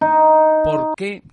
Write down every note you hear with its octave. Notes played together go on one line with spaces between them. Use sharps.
D#4